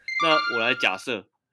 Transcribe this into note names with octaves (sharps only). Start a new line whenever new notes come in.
C7
D6
F6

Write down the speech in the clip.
那我来假设。